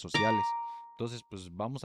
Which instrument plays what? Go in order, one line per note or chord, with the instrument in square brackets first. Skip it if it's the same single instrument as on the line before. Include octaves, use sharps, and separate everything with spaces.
[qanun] A#5 D6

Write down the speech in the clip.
sociales. Entonces, pues, vamos